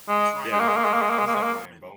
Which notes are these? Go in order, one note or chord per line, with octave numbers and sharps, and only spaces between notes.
G#3
G#3
A#3
G#3
A#3
G#3
A#3
G#3
A#3
G#3
A#3
G#3
A#3